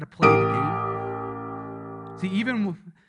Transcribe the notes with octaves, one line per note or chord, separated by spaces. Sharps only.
A1 G4 A#4 D#6 D7